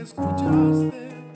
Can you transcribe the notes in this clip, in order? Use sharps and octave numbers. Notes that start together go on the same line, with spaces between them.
F#2
D#3